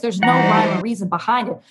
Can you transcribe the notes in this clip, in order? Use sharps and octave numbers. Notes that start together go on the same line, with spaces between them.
E3 G3 D#4 C5 F#5 A#5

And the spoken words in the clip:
There's no rhyme or reason behind it.